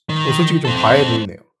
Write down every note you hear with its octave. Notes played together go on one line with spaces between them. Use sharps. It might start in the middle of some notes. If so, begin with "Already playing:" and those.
D#3
C4 A4